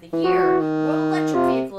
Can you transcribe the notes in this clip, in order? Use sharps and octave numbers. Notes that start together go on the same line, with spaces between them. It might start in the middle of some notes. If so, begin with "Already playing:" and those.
E3
F3 F#4
E3
D#3
C3 F4